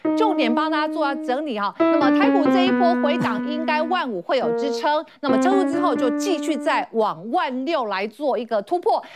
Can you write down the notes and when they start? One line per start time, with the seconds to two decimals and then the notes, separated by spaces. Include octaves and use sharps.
0.05 D#4
1.80 E4
2.01 D4
2.23 C#4
2.45 C4
2.67 B3
4.42 A#3
5.29 C4
5.51 C#4
5.73 D4
5.95 D4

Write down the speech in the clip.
重点帮大家做下整理哈。那么台股这一波回档，应该万五会有支撑。那么撑住之后，就继续再往万六来做一个突破。